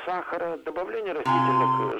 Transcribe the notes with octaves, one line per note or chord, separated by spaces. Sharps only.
C3 F4 G#5 C6